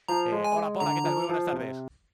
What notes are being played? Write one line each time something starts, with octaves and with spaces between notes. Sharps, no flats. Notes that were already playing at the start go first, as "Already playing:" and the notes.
F3 A#5
G#3
G#5
G#3
D3 A#5
F3
F3
C3